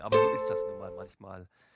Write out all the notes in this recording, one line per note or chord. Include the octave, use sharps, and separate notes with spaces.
A4 C5